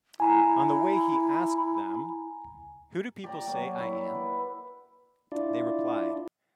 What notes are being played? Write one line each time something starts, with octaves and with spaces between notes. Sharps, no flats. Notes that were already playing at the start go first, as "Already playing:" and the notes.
E4 G#5 A#5
G4 D5 G5 A#5
F#3 A#3
E4
B4
D4 E4 F4 D5